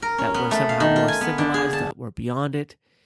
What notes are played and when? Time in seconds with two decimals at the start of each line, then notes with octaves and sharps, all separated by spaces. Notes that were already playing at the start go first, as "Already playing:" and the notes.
0.02 A#4
0.18 C#4
0.34 B3
0.51 A3
0.69 F5
0.80 D#3
0.96 F4
1.08 G#5
1.21 B3
1.38 D3
1.54 G#4
1.73 A5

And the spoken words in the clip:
that we're somehow more civilized, that we're beyond it.